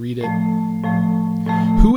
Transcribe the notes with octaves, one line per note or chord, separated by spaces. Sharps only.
A2 F3 A3
A2 F3 A3
A2 F3 A3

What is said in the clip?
read it. Who